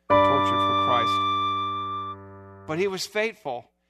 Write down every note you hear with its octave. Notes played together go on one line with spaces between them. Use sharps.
G2 D5 B5 D6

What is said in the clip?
Tortured for Christ. But he was faithful,